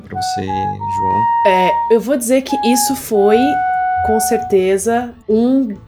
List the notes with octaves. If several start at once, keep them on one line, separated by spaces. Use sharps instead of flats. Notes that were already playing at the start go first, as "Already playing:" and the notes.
F#5
G#5
A#5
G#5
F#5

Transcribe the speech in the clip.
para você, João. É, eu vou dizer que isso foi com certeza, um